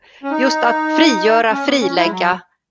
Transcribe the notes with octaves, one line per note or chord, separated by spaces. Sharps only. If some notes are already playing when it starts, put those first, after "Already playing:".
C#4
D#4
C#4
B3
C#4
E4
G#3
F#3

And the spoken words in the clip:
just att frigöra, frilägga